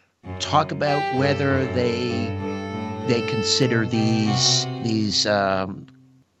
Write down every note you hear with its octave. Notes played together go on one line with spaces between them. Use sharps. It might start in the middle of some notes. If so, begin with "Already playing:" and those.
F#2
G4
G2 A4
F#2
A4
G2
G2 A4
A2
A4
B2
B2 G4
C3 F#4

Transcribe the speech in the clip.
talk about whether they they consider these these um,